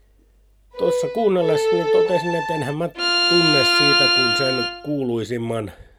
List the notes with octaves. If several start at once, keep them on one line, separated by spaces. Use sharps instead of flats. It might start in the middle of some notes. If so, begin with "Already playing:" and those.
B4
A4
A5
F4 F6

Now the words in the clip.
tuossa kuunnellessa niin totesin, että enhän mä tunne siitä, kun sen kuuluisimman,